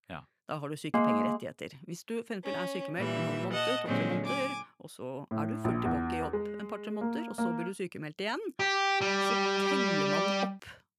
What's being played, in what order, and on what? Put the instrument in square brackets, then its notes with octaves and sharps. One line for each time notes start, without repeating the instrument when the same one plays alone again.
[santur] G#3 [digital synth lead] A#3
[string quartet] C#4
A#2 E3 G3 E5
D#5 F#5 A5
A#2 D3 F#3 G#3 C4 C#4
G#5 D6
[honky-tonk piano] A2
A#1
E2
G#3
A#3
A#3
[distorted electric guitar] G4
G3